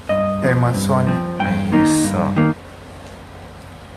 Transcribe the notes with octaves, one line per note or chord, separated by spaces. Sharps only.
G2 D#5
F3 C4
G2
F3 C4
G2 G5
D#3 A#3 D#4
G2
D#3 A#3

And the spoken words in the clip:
Da irmã Sônia. É isso.